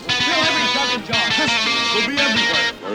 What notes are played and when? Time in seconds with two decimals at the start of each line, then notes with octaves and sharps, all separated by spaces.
0.10 B3
0.20 B3
0.32 C4
0.44 B3
1.13 A#3
1.31 A3
1.49 A#3
1.57 A3
1.66 A#3
2.18 A3
2.37 A#3
2.54 A#3